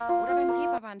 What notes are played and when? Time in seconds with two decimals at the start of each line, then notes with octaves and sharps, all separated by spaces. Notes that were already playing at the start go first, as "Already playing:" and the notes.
Already playing: A#3
0.09 F4
0.29 F4
0.49 A#3